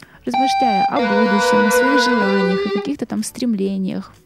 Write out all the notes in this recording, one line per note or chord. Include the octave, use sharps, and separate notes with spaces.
G5
A#4 B4 F5
G4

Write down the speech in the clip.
размышляя о будущем, о своих желаниях и каких-то там стремлениях.